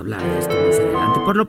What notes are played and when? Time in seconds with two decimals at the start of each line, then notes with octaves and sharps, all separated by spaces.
0.19 F2 D3 D#3 F3
0.50 E3 A4
0.94 B3 C6